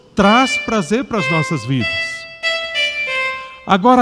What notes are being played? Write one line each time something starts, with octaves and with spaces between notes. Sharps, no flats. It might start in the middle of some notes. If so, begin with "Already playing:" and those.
D5
C5
E5
E5
D5
C5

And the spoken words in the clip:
traz prazer para as nossas vidas. Agora,